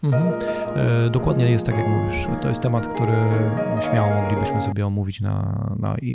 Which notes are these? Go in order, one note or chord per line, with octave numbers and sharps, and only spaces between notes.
A#2 G#3 A#4 D#5
A#4
A#4 D#5
A#2 G#3
A#2 F3 G#3
A#2 F3 G#3 G#4 C#5
D#3 A#3
D#3 A#3 A#4
G#4
A#4
D#3 A#3 G#4 C#5
A#4 D#5
D#5
D#3 A#3 C#5 F5
G#4 C#5
A#4
A#4
C#3 A#3 G#4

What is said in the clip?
Mhm. E, dokładnie jest tak, jak mówisz. To jest temat, który śmiało moglibyśmy sobie omówić na, na